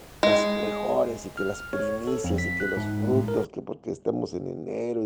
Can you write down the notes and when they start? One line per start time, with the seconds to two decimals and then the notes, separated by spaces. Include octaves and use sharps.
0.23 G#3
1.37 F6
1.73 C#5
2.07 A4
2.24 F2
2.38 B6
2.60 F#6
2.77 G#2
3.08 A2
3.28 A#4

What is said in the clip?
las mejores y que las primicias y que los frutos, que porque estamos en enero